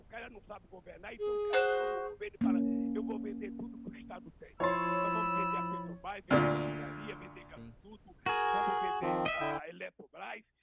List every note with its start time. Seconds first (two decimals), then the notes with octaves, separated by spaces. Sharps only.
1.19 G#4
1.53 F#4 C5 F#6
2.41 A#3 C#4
4.60 F3 E4 C#5 B5 C6 E6 A6
6.30 D2 A#2
8.26 F#4 G#4 A#4
9.02 D#3 F3 C4
9.26 D#5 E5
9.41 D3 E4 G5